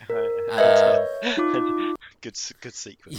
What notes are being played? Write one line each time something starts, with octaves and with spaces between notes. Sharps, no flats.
A#4
A#4 B4 D#5 E5 G#6
C#5
D#4 F4 D6